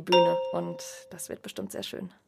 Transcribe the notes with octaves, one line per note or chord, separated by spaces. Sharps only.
C5 A#5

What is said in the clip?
Bühne und das wird bestimmt sehr schön.